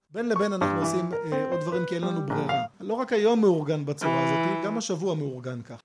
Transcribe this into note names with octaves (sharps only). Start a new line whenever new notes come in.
C#6
G2
E3
A#4
C4
C5
B4
G3
A#1
F5
E3